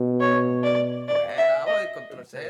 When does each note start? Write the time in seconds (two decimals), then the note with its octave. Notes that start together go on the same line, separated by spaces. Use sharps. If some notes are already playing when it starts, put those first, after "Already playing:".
Already playing: B2
0.20 C#5
0.64 D5
1.08 D5
1.38 E5
1.67 D#5